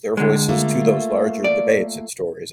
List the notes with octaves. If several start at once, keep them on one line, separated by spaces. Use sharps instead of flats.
D3 G#3
A3 A#3 F4
D5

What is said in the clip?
their voices to those larger debates and stories.